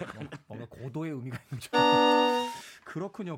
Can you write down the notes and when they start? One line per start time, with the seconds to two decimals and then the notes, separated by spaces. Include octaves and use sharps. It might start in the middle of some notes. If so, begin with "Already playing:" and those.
1.74 B3 D4 A#5